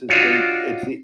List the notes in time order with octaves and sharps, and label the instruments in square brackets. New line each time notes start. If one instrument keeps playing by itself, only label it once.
[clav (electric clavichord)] D4 D#4 F4 F#4 C#5